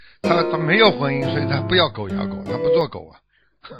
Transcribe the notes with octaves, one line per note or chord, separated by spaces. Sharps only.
C#4 F4 F#4 A#4 C5 D#5
B3
G#2 C3 F3 C4 E4
G3
E3 D4 B4